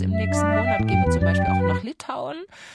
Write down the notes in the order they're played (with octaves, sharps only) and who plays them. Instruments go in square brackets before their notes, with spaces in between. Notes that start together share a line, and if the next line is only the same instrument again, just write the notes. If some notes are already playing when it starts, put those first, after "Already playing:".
Already playing: [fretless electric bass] F#2
[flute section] E5
D4
E5
G5
[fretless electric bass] A2 [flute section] G5
[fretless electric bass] F#2
[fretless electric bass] E2 [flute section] B4
[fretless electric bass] F#2 [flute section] D5
[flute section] G5
[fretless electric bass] F#2
[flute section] B4